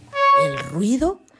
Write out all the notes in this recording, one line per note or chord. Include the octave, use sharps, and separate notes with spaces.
C#5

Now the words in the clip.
El ruido